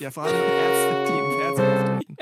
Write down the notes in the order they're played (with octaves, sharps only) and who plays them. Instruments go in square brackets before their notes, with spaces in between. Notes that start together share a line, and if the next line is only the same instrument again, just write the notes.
[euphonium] C#3 [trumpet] F#4 [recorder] A#4
[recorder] C#6
[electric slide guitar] C3 G3 [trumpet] A4 [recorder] C5